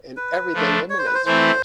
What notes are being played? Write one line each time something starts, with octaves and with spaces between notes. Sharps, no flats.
B4
F3 A3 D4
C#5
C5
B4
C5
E3 A3 C4 E4 C5